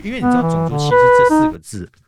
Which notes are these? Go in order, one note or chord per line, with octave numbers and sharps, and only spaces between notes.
B3
E3
D3
B4
D#4